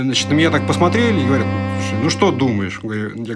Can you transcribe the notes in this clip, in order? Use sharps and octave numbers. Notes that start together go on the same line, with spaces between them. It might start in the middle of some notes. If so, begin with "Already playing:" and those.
G2 C4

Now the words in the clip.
значит, на меня так посмотрели и говорят, слушай, ну что думаешь? Я